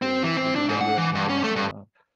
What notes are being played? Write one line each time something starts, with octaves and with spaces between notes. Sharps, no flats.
C4
E3
C4
D4
G#2
F#5
E3
G2
C#4
A3
G2